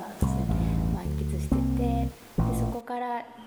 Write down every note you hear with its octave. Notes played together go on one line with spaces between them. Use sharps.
C2 A2
A1 E2 G2
D2
C2 A#3 C4
A1 A#2 E3